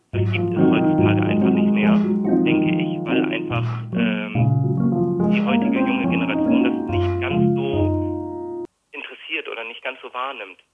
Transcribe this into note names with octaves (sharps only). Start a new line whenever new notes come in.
G#2 F#3
F3
D#3 F#3 C4 F#4
D#3
G#2 F#3
G#3
F#3 C4 F#4
G#3
F3 G#3
F#3
F3 C4 D#4 F#4
D#3
F3
C4 D#4 F#4
A#2
F#3 A#3
A#2 C#3
F#3
F#3 A#3
F3
F3 G#3
A#3
A#3 C#4
C4
F3 C#4
D#4
A#3 C#4
F#4
F#2 F4
C#3 F3 G#3 F4
F#2 D#4